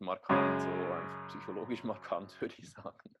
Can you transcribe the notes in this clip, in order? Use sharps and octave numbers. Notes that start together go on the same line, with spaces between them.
F#2 C#3 G#3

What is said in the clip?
markant, so einfach psychologisch markant, würde ich sagen.